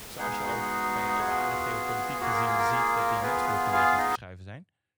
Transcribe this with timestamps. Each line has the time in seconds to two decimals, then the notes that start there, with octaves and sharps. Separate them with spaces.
0.18 G#3 B3 D#4 G#4 F#5
0.32 F5
0.45 F#4 F#5
1.20 B3 F4 G#4
2.21 A#3 F4 F#4 G#4 F#5
2.34 A#4
2.46 G#4
2.59 A#4
2.72 G#4
2.98 A#4
3.16 C#5
3.22 B3 F4 G#4 B4
3.72 F4 F5
3.98 D#4 D#5